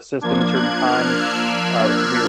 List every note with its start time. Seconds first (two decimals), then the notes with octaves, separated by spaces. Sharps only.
0.21 F3 A#3 D4 G#6
0.54 F#6
0.86 F6
1.19 E6
1.50 F6
1.83 F#6